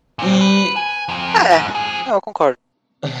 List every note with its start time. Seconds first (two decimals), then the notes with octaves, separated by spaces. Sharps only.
0.19 A#2 C4
0.41 B4
0.76 G#5
1.09 F2
1.52 G#2
1.75 F3 G#4